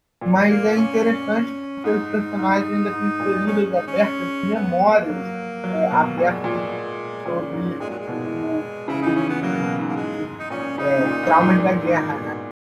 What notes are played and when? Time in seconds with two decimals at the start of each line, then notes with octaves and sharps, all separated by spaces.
0.21 A#2
0.49 A#3
0.76 C#4
1.84 G#2 D#4
2.39 G#2
2.93 G#2
3.20 A#2
3.47 G#3 C#4
3.74 D#4
3.87 C#4
4.55 B3
4.82 A#3
5.10 F#3
5.64 F#3
5.91 B2
6.18 A#2 G#3
6.44 A#2
7.25 A#2 C#3
7.53 G#2
7.80 A#2 G#3
7.90 F#3
8.00 G#3
8.07 B2
8.88 C#3 E4
9.02 E3 D#4
9.16 C#4
9.25 E3 B3
9.42 F#3 A#3
9.60 B2
9.79 G#2
9.89 A#3
9.96 G#3
10.39 D#4
10.50 A#2 C#4
10.78 C#3 D#4
11.00 G#2
11.05 A#2
11.23 G#2
11.41 A#2
11.59 A#2 E3
11.79 E3
11.86 G#2 D#3
12.13 B2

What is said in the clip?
mas é interessante porque os personagens ainda têm feridas abertas, memórias é, abertas sobre o, o é, traumas da guerra, né?